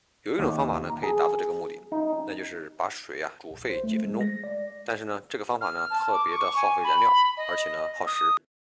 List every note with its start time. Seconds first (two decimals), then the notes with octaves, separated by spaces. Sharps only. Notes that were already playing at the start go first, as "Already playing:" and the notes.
0.39 D#2
0.89 A#5
1.03 G#4
1.92 D#4
3.51 A#1
3.70 C5
3.84 A3
4.05 G#3
4.21 A#6
4.44 D5
5.61 F6
5.90 A5
6.12 D6
6.30 C#6
6.56 G#5
6.84 B5
7.37 D#5
8.06 D#6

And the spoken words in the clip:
有一种方法呢，可以达到这个目的，那就是把水啊煮沸几分钟。但是呢，这个方法呢特别的耗费燃料，而且呢耗时。